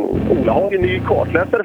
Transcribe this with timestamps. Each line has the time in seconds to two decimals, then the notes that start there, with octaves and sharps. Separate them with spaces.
0.13 C2 F2 G#2 A3
0.82 F2 A#2